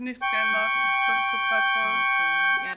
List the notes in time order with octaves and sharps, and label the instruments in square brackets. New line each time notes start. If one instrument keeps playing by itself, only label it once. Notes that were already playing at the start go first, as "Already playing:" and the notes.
[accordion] G5 C#6 G6